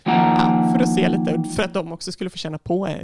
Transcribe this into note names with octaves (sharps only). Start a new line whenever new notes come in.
D#3 F3 A#3 E4 F#5 A#5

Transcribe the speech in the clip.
ja, för att se lite, för att de också skulle få känna på